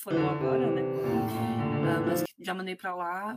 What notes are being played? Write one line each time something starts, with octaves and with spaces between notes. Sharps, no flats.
E3
D3
C3
E3
C3
A#2
A2
A2
A#2
D3
D3
E3
F3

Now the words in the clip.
formou agora, né? Uh, mas já mandei para lá.